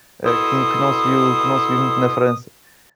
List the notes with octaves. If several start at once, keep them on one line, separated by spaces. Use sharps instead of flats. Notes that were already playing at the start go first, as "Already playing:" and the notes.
B2 E4 A4 C6 D#6